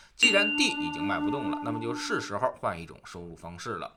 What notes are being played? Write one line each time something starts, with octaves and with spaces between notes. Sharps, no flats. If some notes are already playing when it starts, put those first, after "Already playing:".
D4 F7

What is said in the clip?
既然地已经卖不动了，那么就是时候换一种收入方式了。